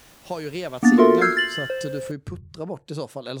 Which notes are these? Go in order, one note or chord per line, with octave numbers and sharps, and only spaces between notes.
A#3 B3 D4 A6
F4 F#4 A4 A#4 E5 C6
E6 F6 G6 G#6 C7
A6 F#7
C5